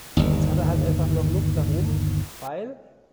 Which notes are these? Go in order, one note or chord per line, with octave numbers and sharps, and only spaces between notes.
G1 D#2